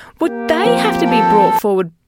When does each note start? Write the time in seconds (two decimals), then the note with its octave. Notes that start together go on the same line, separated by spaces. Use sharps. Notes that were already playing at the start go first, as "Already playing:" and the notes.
0.23 A#3 G4
0.64 F3 C4
1.08 A4